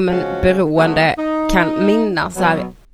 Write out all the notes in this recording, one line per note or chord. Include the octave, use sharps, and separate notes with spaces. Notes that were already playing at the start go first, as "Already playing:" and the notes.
C#3 F3 G#3 C#4 F#4
F#3 G#3 A3 B3 E4 F#4
D#4
B2 F#3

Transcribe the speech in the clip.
men beroende kan minnas så här